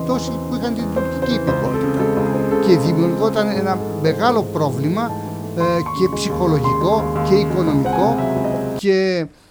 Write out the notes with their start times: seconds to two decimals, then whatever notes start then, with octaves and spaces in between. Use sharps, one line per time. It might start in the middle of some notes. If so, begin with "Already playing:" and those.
Already playing: E2 C#3 E3 C4 D#5 C6
0.11 E2
0.27 C4
0.45 C#3
0.62 E3
0.79 E2
0.96 C4 C5
1.13 C#3
1.22 C5
1.31 E3
1.48 C#2 C5
1.65 C4
1.74 A4
1.82 C#3
1.99 G#3 A4
2.17 C#2
2.26 G#4
2.34 C4
2.51 C#3 A4
2.68 G#3
2.85 C#2
3.03 C4
3.20 C#3
3.37 G#3
3.54 G#2 G#4
3.71 G#2
3.80 A4
3.88 E3
4.06 A3 C5
4.23 G#2
4.40 G#2
4.58 E3
4.74 A3
4.92 G#2
5.09 G#2 A5
5.26 E3
5.43 A3
5.60 D#2 C6
5.78 D#2
5.86 C#6
5.95 C#3
6.13 G#3
6.30 D#2
6.46 D#2
6.64 C#3 C6
6.81 G#3
6.98 D#2
7.15 D#2
7.33 C#3
7.50 G#3
7.67 C#2
7.84 C4 F#5
7.93 G#5
8.01 C3
8.18 F#3 E5
8.36 C#2
8.44 D#5
8.53 C4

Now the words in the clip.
τόσοι που είχαν την τουρκική υπηκότητα και δημιουργόταν ένα μεγάλο πρόβλημα ε, και ψυχολογικό και οικονομικό και